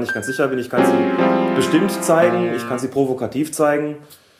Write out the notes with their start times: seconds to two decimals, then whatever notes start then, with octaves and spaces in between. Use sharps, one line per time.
0.09 G6
0.77 F#3 G#3 C4 C#4 F4 G4
1.18 F3 G3 G#3 C4 E4 F4
2.22 A#2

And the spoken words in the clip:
nicht ganz sicher bin. Ich kann sie bestimmt zeigen, ich kann sie provokativ zeigen.